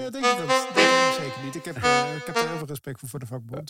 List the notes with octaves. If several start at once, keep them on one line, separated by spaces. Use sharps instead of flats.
B3
C4
E3 G#3 C4
B3
A#3